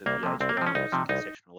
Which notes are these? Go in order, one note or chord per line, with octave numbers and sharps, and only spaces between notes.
C2 A#3
C3 F3
C2 C4
A#3
C3 F3 C4
C#4
C2 D#4
C3 F3
C2 D#4